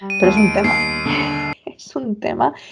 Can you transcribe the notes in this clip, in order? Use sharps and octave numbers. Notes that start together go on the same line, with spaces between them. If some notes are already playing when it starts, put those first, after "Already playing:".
Already playing: G3
D#7
D#2
D7
D#2 C7
D3